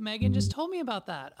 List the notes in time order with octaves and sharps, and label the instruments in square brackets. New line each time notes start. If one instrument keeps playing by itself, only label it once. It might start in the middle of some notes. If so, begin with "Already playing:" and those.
[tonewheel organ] G2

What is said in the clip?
Megan just told me about that.